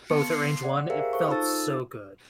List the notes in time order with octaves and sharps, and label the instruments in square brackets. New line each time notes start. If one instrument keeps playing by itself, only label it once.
[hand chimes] B3 A5 C6 C#7
C6 C7
D5 F#5
G4 G#4 A#4 C5 E5 F5
A4 C5 C#6
D#4 F4 A4 A5 E6 A6